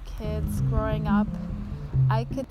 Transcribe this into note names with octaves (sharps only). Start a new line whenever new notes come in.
D#2
G#2
C2
C#4
D#3
G#3
F3
E1
D3
C3
C4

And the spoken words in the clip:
kids growing up, I could